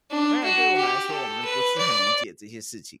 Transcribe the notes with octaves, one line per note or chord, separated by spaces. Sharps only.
D4
F#4
G4
A4
B4
D5